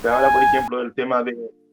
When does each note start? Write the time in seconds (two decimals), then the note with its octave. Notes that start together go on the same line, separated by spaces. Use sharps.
0.11 G#5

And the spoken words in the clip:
te habla, por ejemplo, del tema de,